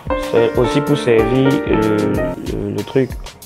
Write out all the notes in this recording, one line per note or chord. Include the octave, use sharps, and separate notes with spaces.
D4 C5
D4 A#4
D4 A4
A3
D4 G4
D4 A#4
F3 A4
C3
D#5